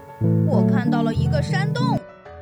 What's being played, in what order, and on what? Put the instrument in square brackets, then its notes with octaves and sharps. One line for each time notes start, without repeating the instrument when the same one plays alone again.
[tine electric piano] A2 E3 A3
A#2 F#3 A3
D#3 G3 A#3 D4
F2 C3 D#3 G#3
C3 D#3 G3
C3 D#3 F#3 A3 C#4